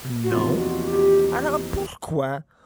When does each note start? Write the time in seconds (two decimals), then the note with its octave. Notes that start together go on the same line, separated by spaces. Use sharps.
0.24 F#4
0.31 E2 C3 F3 A#3 D#4 F4
0.59 F#4
0.87 G4